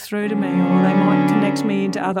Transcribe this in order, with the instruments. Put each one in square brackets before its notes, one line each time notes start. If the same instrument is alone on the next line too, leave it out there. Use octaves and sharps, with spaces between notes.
[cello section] D3 F#3 B3 C#4 D4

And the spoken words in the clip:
through to me, or they might connect me into other